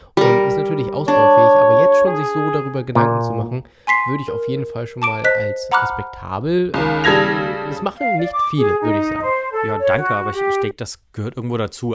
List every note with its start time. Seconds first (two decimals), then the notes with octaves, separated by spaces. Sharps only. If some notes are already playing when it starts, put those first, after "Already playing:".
0.17 G3 A#4
1.08 D4 C#5
2.07 G#4
2.95 A#2
3.87 G#5 C6 B6 C7
4.28 A#4
5.02 A5 D6 D7
5.24 C5 D#5 F#6 B6
5.72 F#5 A#5 B5 D6 F6 F#6
6.74 C#2
7.04 C#3 G3 A4 G#6 A#6 F7
7.97 F5
8.18 D5
8.32 D6
8.57 G#4
8.81 D#4
9.22 C5
9.52 A4
9.79 C#5
9.98 F#4
10.32 G4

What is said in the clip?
und ist natürlich ausbaufähig, aber jetzt schon sich so darüber Gedanken zu machen, würde ich auf jeden Fall schon mal als respektabel, äh, es machen nicht viele, würde ich sagen. Ja, danke, aber ich, ich denke, das gehört irgendwo dazu.